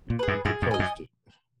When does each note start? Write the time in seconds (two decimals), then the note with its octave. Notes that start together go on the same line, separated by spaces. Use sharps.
0.10 A#2
0.19 G#4 B4
0.28 F#2
0.45 F#2 G#4
0.62 F2
0.71 D#5 G#5
0.79 F#2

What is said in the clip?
You could post it.